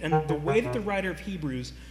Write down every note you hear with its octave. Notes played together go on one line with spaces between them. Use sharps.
D#3
D3
C#3
B2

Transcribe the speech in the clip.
And the way that the writer of Hebrews